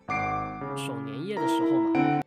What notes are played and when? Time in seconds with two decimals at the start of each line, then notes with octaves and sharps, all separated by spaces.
0.08 G#1 F#5 D6 C7 D7
0.61 C#3
1.37 E4 A#4 A#5
1.62 E4 A#5
1.95 D3 C4 F#5 D7